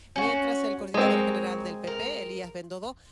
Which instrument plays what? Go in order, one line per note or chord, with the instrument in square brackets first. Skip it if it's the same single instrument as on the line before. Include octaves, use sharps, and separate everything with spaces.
[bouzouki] C#4 F#4
[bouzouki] F#3 A#4 [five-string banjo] G#3 C4
[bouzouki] A#4